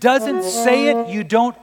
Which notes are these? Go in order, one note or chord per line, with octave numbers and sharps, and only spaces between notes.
A3
F#4
F#3
A#3